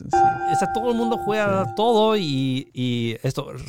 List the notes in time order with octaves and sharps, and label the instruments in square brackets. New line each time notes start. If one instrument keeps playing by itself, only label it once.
[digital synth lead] F4 [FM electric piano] G5